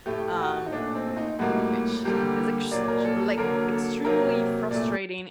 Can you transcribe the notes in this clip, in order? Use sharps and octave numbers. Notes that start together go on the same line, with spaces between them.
A2 A3 G4
F#4
D#4
A#2 A3 D4
C4
D#4
A2 G3 A#3 F#4
D3 G3 A#3 G4
A#2 F#3 A#3 D5
A#4
A4
A4
D3 F#3 A#3 A#4
A4
C3 F#3 A#3 A#4
A#2 A3 D5